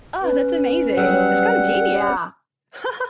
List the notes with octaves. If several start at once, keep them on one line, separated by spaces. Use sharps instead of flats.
C#4 B4
F#3 G3 F#5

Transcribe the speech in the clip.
Oh, that's amazing. It's kind of genius. Yeah.